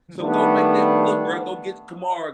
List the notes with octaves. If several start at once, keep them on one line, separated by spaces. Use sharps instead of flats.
D#3 G3 A3 B3 D4